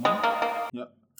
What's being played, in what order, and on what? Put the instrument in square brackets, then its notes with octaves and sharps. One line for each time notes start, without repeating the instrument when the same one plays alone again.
[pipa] G#3
A#3
A#3